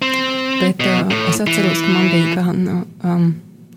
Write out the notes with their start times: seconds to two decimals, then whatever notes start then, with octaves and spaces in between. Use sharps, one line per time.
0.02 C4
0.80 B2
1.11 A2
1.47 E3